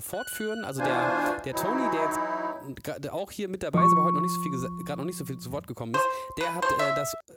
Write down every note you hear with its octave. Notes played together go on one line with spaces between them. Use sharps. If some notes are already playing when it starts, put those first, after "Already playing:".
F#6
B2 E3 D4 F4 C5 G#5
E3 F#3 D#4 E4
F3 C#6
C5
B4
C5
E5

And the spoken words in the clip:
fortführen. Also der, der Tony, der jetzt auch hier mit dabei ist, aber heute noch nicht so viel gerade noch nicht so viel zu Wort gekommen ist, der hat äh, das